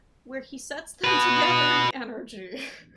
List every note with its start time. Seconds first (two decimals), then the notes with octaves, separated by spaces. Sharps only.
1.04 F#4 B4